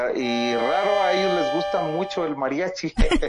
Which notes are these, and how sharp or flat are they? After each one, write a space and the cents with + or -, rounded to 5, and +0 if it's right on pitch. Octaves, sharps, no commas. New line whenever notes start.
D5 +0 G5 +25